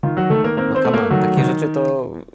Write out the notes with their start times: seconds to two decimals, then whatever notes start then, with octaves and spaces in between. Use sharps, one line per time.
0.03 D#3 F4
0.17 F#3 F#4
0.30 D#3 A3 A4
0.44 A#3 A#4
0.57 A#3 C4 A#4
0.75 C4 C5
0.85 A3
0.93 A#3 A#4
1.10 D#3 F#3 F#4
1.37 D#3